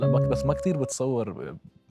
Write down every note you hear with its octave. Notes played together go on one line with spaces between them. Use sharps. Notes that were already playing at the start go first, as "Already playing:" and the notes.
C#3 C#5
C#2